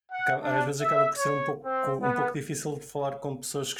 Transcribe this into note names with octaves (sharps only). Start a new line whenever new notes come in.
F#5
D4
E5
C#5
C4
B3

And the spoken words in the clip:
às vezes acaba por ser um pouco, um pouco difícil de falar com pessoas que